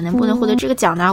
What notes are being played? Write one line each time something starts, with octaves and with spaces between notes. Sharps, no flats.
B3